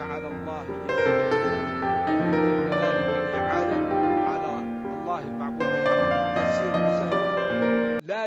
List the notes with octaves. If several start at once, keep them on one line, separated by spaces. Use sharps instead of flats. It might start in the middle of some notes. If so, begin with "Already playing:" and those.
Already playing: F2 D3 A#4
F2
G3
C5
A#4
C3 A4
A4
F2
F2 G4
D#4
F3
A#4
D3
D5
C5
F2
A4
F2 G4
F4
G3 D#4
G4
F4
G3
G4
A#2
G3
A#2
D3 C5
D5
F2
F5
F2 D#5
F3 D#5
G3 D5
C5
A#2
A#4